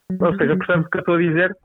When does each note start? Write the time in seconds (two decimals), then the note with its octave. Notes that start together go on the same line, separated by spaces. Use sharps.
0.10 F#3
0.20 F#3
0.31 G3
0.43 A#3
0.52 F#3
0.75 E3